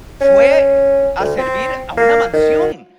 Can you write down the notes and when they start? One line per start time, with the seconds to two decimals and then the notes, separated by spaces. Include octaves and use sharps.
0.20 C#4
0.52 C#4
1.19 D2
1.38 C4
1.97 A#3
2.33 D#3